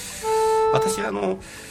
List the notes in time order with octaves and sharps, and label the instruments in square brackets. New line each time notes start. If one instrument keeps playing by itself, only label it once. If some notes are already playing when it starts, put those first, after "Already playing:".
[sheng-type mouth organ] A4